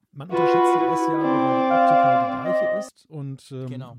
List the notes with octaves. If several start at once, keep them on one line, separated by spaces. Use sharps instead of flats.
F4 F#4 B4
E4
C4 D5
F5
D#5